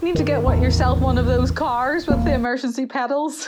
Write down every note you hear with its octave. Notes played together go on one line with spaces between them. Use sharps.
G2 D#3
A1 E2 D#3
E1 F2 A#3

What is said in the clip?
You need to get one, yourself one of those cars with the emergency pedals.